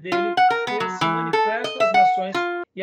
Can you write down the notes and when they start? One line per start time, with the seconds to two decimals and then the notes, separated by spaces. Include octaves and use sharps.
0.12 F4
0.37 F#5
0.50 A#4
0.67 B3
0.80 F#3
1.01 E3
1.33 A4
1.64 D#5
1.80 E5
1.94 F#5
2.34 F4